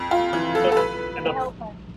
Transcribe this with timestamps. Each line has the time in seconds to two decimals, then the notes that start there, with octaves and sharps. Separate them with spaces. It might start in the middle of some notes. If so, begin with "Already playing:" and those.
Already playing: F2
0.11 F4
0.33 E3
0.55 A4
0.72 A4
0.77 B4